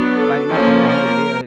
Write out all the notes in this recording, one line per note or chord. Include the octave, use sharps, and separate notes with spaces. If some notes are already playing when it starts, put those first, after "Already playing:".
Already playing: F#3 B3 D4
A4
F3 A#3 C#4
A#4